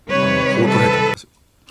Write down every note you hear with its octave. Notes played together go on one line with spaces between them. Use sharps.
C3 D#3 G3 B4 C#5
A4 B4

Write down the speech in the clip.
あの、フォートナイトやってますよ。